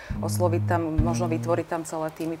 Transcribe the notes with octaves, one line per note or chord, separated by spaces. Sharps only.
A#2
G#2
A#2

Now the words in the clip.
osloviť tam, možno vytvoriť tam celé týmy.